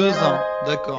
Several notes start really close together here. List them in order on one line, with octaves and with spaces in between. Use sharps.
C5 D#5 G#5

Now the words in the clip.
Deux euh, ans, d'accord.